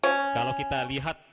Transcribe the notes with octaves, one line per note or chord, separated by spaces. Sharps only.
C#4